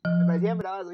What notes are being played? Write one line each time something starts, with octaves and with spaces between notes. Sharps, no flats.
F3